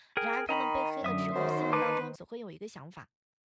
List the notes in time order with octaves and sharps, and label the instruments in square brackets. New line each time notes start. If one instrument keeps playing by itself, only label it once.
[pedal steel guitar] G#4 A#4 G5
[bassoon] D#3 [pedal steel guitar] D#5 A#5 B5
[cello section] F#2 D3 [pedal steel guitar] E5 D#6
[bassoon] F#2 [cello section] D#3 C5
[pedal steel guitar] D#4 A5 D6 [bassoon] B4